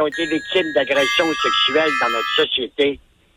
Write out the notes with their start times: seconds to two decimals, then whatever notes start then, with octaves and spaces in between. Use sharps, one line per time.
0.12 G#6 A#6
0.95 D6 G#6 A#6 C7 E7 G7
1.39 D#6 E6
1.87 A6 B6 D#7
2.10 D6 G7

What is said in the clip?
ont été victimes d'agressions sexuelles dans notre société